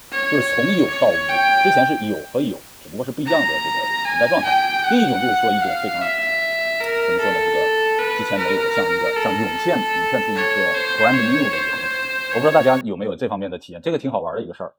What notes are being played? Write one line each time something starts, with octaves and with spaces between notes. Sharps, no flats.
C#5
C#5
G5
A#5
G#5
G5
F#5
F5
E5
A#4
A4
B4
A#4
A4
C#5
C5
C#5
C5
C#5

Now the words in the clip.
就是从有到无。之前是有和有，只不过是不一样的这个存在状态。另一种就是说一种非常怎么说呢？这个 之前没有的，像一个像涌现涌现出一个 brand new 的一个东西。我不知道大家有没有这方面的体验，这个挺好玩的一个事儿。